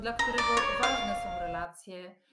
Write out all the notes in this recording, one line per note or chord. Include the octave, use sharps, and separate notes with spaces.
A#5
D5
C#5
F5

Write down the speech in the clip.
dla którego ważne są relacje,